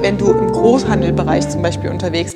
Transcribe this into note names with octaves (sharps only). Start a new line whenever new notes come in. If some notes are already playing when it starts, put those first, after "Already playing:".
Already playing: C2 A#4
A#2
A4
G3
F4
G3 G4
D2
C4
D3
G3 D4
G2
D3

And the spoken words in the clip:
wenn du im Großhandelbereich zum Beispiel unterwegs